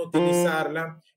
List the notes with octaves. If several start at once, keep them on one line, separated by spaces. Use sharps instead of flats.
D#3
F3